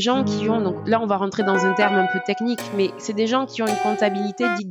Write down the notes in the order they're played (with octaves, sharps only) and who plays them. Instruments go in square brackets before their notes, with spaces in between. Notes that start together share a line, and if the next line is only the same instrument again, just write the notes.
[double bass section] G#2 D#3 G#3
[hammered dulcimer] F#5
B4
F#5
[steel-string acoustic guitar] A#2 C#3
F#4 G4 G5
[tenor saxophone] F4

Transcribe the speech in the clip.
gens qui ont donc là, on va rentrer dans un terme un peu technique, mais c'est des gens qui ont une comptabilité dite